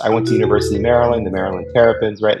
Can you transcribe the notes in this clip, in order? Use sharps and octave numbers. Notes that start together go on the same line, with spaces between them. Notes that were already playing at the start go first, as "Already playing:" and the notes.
B2 E4
F#4
E2 G4
A4
D3 B4
C5
A3
D5
D3 C5
B4
D2
C5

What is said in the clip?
I went to University of Maryland, the Maryland Terrapins, right?